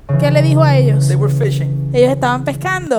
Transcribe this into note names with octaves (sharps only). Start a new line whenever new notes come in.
C#3 E3